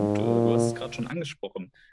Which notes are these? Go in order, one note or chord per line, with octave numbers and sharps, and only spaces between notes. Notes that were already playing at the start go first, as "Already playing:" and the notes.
Already playing: G#2
A#2